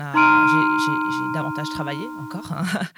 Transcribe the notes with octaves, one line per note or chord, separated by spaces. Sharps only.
D#4 A#5 C6 F6 D7 D#7